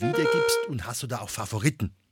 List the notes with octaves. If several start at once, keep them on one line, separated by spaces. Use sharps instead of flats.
F4
A#4
A#4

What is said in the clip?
wiedergibst? Und hast du da auch Favoriten?